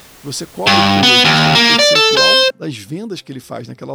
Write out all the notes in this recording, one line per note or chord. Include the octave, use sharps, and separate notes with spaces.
G2
B3
D#2
A#3
D5
A4
C5